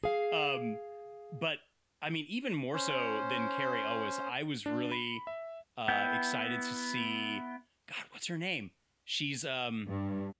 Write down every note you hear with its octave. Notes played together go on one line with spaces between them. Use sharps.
G#4 F5
C#4 C5
D4
B5
E5
B3 E4 G5
G2